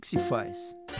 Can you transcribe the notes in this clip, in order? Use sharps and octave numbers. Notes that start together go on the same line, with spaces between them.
F4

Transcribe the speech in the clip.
que se faz.